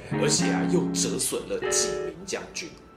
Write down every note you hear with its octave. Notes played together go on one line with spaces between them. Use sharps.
D3 A3 D#4 G#4 A4 C#5
F3 G#3 C#4 G5
F#4 G#4 A4 D5